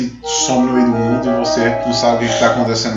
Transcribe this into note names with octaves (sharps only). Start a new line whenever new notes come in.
A#4 G5 A#5
D#4
G4
D#4
A#4 E5 G#5
D#4
G4 C#5 E5
D#4 D#5 G5
C#5 E5 G#5
C#4
G4
C#4
C#5 D#5 G5
C#4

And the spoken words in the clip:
e some no meio do mundo e você não sabe o que, está acontecendo